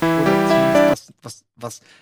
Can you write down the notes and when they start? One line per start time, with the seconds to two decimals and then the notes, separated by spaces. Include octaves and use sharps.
0.02 E3 E4
0.26 G3 G4
0.50 E4 E5
0.75 D4 D5